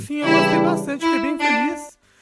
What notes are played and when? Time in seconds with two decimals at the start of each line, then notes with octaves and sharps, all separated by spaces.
0.24 C#3 E3 G3 D4 E4 G4
1.01 E4
1.40 D4